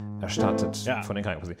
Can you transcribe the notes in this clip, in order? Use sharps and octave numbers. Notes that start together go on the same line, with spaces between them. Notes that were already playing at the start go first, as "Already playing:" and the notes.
Already playing: G#2
E3 A3 C4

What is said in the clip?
erstattet ja. von den Krankenversicherungen.